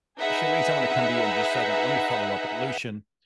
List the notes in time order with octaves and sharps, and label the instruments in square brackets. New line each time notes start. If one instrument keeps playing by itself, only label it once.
[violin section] D#4 G#4 B4 E5 F#5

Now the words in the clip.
Shalise, I'm going to come to you in just a second, but let me follow up with Lucien.